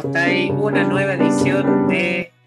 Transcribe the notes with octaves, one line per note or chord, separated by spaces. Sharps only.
C#3
G3 D4
C#3
G3 D4
C#3
G3 B3 D4
C#3
G3 B3 D4
F#3